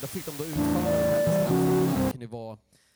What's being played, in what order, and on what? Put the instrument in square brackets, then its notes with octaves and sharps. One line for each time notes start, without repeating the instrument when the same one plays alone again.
[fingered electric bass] E2 A2 [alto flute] D4
[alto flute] D5
[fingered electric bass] E3 G3
[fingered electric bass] C#3 F3 C#4 [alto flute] F#4
[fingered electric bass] G1 C2 G2 [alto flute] C4